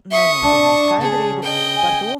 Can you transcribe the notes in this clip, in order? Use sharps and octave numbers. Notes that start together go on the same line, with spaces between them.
E5 C#6 D#6
D4 A5
C#3 G#4
D#5 G5
G#5